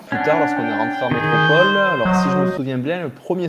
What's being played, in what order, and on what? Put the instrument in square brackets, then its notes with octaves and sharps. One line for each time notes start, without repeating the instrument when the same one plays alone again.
[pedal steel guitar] C#4 D4 [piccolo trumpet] F#5
[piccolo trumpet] G5
[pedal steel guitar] D#3 G#4 [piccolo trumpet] G6
[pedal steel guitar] C5
[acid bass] F#3 [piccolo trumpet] D#5